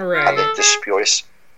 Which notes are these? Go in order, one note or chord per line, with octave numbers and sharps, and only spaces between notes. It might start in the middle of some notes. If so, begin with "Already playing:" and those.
F4
A4
G#4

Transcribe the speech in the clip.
and they're just spurious.